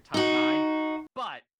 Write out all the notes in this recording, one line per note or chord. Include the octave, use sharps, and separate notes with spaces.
D#4 F#4